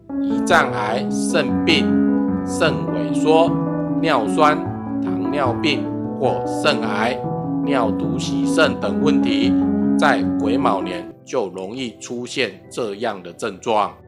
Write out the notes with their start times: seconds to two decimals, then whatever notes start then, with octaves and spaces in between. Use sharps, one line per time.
0.09 C#4
0.30 A3
0.50 B2
0.69 B2
0.89 G#3
1.09 C#3
1.29 B3
1.48 F#2
1.69 G#3
1.88 C#3
2.08 B3
2.28 F#2
2.48 B3
2.67 E3
2.88 D4
3.08 C#3
3.27 B3
3.47 E3
3.67 D4
3.87 C#3
4.06 C#4
4.26 F#3
4.46 E4
4.66 A2
4.86 C#4
5.06 F#3
5.25 E4
5.45 A2
5.66 D4
5.85 A3
6.04 B2
6.24 B2
6.45 D4
6.64 A3
6.84 B2
7.04 B2
7.24 E3
7.44 C#3
7.63 B3
7.83 F#2
8.03 E3
8.23 C#3
8.43 B3
8.63 F#2
8.82 G#3
9.01 C#3
9.22 C#4
9.42 F#2
9.61 G#3
9.82 C#3
10.01 C#4
10.21 F#2
10.41 C#4
10.61 F#3
10.81 E4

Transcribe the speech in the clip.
胰脏癌、肾病、肾萎缩、尿酸、糖尿病或肾癌、尿毒洗肾等问题，在癸卯年就容易出现这样的症状。